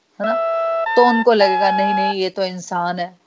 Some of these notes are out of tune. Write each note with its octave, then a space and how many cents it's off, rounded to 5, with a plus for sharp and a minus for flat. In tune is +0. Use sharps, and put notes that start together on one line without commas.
E5 +5
A5 +35
G#5 +30